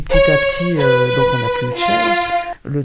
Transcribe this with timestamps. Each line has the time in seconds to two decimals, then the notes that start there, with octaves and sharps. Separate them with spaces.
0.11 C#5
0.78 B4
1.76 F4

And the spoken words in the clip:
petit à petit, euh, donc on n'a plus eu de chèvres. Le